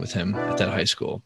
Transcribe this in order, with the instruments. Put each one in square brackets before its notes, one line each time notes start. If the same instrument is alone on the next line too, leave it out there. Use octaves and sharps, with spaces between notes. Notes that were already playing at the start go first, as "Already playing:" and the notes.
Already playing: [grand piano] B2 B3 E4
[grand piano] B2 B3 E4 B4 [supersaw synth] D4 D5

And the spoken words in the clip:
with him at that high school.